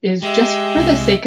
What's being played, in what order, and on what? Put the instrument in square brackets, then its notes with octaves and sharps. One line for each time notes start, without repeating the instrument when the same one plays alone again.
[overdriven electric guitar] G#3 [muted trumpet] G4 [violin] D#5 E5
[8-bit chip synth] C2 C3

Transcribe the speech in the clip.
is just for the sake